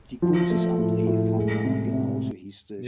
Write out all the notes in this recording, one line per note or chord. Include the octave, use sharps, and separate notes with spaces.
F3
A3
A2
A2
G#3
C3
C3